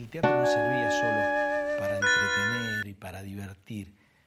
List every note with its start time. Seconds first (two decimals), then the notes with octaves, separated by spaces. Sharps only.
0.23 D4 F#4
0.44 D5 G#5
2.02 F4 B4 F#6 A6